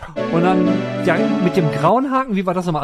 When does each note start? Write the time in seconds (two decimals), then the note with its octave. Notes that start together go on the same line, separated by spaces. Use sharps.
0.16 B2 A3 D4 C#5
0.65 B2 G3 D4 E5
1.15 D3 A3 C#4 E5